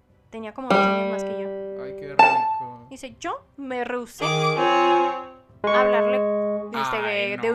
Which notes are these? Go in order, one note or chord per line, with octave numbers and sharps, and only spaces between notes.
G3
A5
D#3 G#4 D6
F3 C4 F4 C#5 G#5
G#3 C#6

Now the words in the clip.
tenía como dos años más que yo. ay, qué rico. Dice, yo me rehusé a hablarle este, Ay, de no.